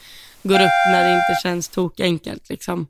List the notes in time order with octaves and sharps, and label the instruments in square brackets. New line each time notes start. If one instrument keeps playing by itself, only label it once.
[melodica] F5 G5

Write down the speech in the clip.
går upp när det inte känns tokenkelt liksom.